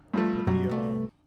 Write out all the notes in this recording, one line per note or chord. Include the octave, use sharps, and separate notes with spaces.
G2 F3 A3
F#2 B2 F#3 G3
C2 A3 B3